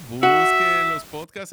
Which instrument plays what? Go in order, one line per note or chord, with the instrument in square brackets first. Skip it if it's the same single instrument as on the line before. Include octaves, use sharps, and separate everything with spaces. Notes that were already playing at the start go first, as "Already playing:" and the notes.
[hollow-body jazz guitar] F#4 [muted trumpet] E5